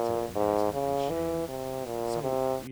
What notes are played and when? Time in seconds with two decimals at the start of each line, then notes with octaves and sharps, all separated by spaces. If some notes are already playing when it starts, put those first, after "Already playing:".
Already playing: A#2
0.35 G#2
0.73 C#3
1.10 E3
1.48 C3
1.85 A#2
2.23 C3